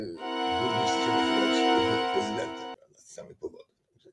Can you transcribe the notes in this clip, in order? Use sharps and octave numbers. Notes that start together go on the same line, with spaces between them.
C4 E4 A#4 F#5